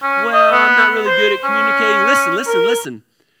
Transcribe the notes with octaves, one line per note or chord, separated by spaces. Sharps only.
C#4
D#5
B3
C5
C#4
A#4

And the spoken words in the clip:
Well, I'm not really good at communicating. Listen, listen, listen.